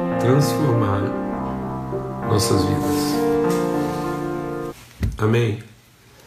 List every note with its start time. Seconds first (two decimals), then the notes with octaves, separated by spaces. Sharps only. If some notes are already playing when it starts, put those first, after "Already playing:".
Already playing: F3 C4
0.12 A#2
0.42 A#2
0.72 D4
1.02 G3
1.33 C2
1.63 C2
1.92 G3
2.22 A#2
2.53 D3
2.83 D3
3.13 A#3
3.44 F3
3.74 D3
4.04 F4
4.34 A#3